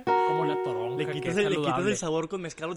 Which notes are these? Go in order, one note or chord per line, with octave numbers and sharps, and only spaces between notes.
F#4 A#4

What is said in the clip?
como la toronja, Le que quitas, es el, le quitas el sabor con mezcal o